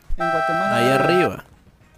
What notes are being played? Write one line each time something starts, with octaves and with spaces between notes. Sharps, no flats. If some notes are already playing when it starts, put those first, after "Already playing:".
E5 G5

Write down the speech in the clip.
en Guatemala? Ahí arriba.